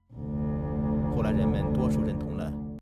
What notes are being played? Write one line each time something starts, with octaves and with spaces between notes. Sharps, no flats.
F1 D2